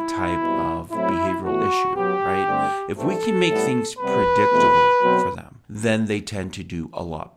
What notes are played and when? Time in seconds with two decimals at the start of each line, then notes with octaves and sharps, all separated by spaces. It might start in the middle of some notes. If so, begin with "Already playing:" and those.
Already playing: E4
0.41 B2 G3 C4
0.91 A2 F#3 C4 E4
1.44 A2 E3 B3 F#4
1.95 F#2 F#3 B3 G4
2.46 G2 D3 A3 C4
2.97 G2 E3 A3 C4 A4
3.48 A2 G3 B3
3.99 C3 G3 B3 B4
4.51 E2 B2 A3 C4
5.02 B2 F#3 C4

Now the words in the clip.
type of behavioral issue, right? If we can make things predictable for them, then they tend to do a lot